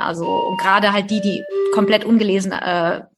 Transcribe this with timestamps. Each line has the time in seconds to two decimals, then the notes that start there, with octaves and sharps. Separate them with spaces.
0.23 A#5
1.09 D5
1.50 G4